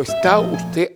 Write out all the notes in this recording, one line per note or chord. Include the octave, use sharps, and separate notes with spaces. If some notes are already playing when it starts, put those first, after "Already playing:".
E5
A#2 F3 A3 D#5
G#5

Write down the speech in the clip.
está usted